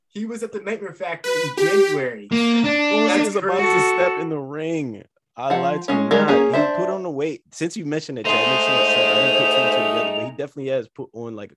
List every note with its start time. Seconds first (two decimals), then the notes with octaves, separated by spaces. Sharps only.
1.24 B4
1.57 G4
2.32 A#3
2.64 D4
3.57 F#4 A4
5.50 F3 F#5
5.88 G#3 C#4
6.11 G3 G#3 A#4
6.28 A#3 C#4 G#4
6.53 D4 C5 E5
8.25 A3 D#4 G#4 C5 F7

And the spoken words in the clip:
He was at the Nightmare Factory in January. Uzi That's is about to step in the ring. I lied to you not. He put on the weight. Since you mentioned it, Chad, it makes so much sense. I didn't put two and two together, but he definitely has put on like a